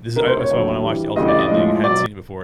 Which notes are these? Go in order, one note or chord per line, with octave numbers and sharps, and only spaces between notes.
D2 C3 D#3 A#4
C5
C#5
D#2 D3 F#3
G2 E3 G3
D2 C#3 E3 G3 D#5
D5
D#5
A2 F3 G#3
B2 F#3 D5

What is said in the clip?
This is I, so when I watched the alternate ending, I hadn't seen it before,